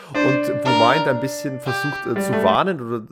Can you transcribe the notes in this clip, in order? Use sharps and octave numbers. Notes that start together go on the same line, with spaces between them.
D4 C5
D4 A#4
G4
G3
A3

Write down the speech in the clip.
und Wu Mai da ein bisschen versucht äh, zu warnen oder